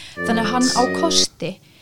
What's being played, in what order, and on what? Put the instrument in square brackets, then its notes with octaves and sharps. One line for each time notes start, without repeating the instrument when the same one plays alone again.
[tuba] F2 [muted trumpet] D5
[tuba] F#2 [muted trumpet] D#5